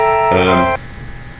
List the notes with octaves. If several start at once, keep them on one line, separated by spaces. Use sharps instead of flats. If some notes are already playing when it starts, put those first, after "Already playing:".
Already playing: A4 E5 G5 A#5
C5 E5 G5 C6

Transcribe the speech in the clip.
Ehm,